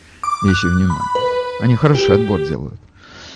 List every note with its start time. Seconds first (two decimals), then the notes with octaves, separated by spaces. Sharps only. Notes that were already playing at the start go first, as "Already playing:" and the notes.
0.23 D6
0.48 F#6
0.90 B5
1.15 B4
1.95 G4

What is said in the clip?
вещи внимание. Они хороший отбор делают.